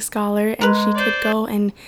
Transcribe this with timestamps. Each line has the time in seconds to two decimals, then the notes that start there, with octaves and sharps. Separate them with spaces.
0.61 G#3 A#4 B4
0.96 C5 D5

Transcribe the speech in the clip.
scholar and she could go and